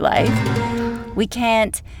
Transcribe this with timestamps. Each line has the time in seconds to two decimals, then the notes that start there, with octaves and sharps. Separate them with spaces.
0.16 A#2
0.26 A2
0.36 C3
0.46 F#2
0.56 A#3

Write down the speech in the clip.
life. We can't